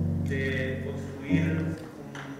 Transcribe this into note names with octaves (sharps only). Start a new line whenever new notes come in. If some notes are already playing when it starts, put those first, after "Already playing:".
Already playing: F#1 F#2 E3
F#2 C#3 E3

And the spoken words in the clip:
de construir